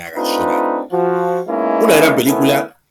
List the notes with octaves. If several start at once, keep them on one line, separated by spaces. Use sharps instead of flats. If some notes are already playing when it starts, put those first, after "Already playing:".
A3 C4 D4 D#4 F4 B4
F3 F#4
G#3 A#3 B3 C#4 D#4 E4
D#3 A3 B3 C#4 E4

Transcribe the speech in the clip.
haga llorar. Una gran película,